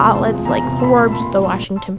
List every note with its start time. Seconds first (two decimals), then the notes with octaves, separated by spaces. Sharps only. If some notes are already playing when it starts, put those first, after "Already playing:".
Already playing: E2 C3 F3
0.09 G#3
0.27 F3
0.45 E2 A#5
0.65 C3
0.83 A#2 B5
1.01 A#3 B5
1.20 A#2 C6
1.39 G3